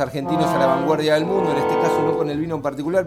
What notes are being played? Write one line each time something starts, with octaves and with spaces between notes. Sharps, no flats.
G#2 E3 F3
D#3 G3 B3 F4 A4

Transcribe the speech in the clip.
argentinos a la vanguardia del mundo, en este caso no con el vino en particular,